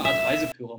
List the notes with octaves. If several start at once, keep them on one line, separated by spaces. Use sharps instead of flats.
E5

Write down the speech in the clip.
Art Reiseführer,